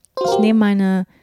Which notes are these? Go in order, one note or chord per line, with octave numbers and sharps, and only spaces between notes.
F#4 G4 A#4 C5 F5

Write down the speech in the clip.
ich nehme meine